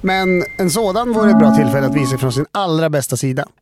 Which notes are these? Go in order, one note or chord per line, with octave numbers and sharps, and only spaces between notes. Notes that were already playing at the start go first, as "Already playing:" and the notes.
C7
A3
C#4
C#6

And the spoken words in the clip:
Men en sådan vore ett bra tillfälle att visa från sin allra bästa sida.